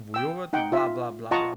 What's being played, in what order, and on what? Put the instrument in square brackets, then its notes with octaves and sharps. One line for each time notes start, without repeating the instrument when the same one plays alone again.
[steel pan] G5 E6
D#4 F#5 G5
F4 E5
F4 D#5 F#5 A5 A#5 C#6